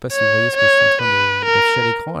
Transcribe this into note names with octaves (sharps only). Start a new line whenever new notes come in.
C#5
C#5
B4
A#4